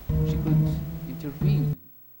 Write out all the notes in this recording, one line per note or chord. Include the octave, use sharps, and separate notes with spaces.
D#3
E3
D#3
E3
D3